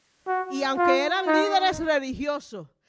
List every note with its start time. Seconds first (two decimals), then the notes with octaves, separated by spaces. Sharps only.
0.27 F#4
0.78 F4
1.27 D#4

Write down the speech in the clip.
Y aunque eran líderes religiosos